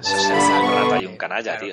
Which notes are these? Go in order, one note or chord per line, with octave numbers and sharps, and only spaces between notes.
G2 A5
D3 B5
B3 C#6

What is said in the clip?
Eso pues, es ser un rata y un canalla, tío.